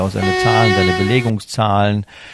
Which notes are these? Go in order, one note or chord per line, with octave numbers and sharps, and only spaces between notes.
F#4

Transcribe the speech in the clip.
auch seine Zahlen, seine Belegungszahlen,